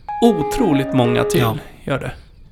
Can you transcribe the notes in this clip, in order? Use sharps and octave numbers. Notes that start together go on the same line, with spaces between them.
G#5
G#4
G#5
C#4
D#5
D#5
G#4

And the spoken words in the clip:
otroligt många till. Ja. Gör det.